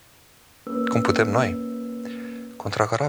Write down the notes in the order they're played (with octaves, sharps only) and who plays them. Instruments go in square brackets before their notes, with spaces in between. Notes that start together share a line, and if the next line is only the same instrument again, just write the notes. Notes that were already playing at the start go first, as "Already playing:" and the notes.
[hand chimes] A#3 C#4 A#4 B4 E6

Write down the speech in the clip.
cum putem noi contracara?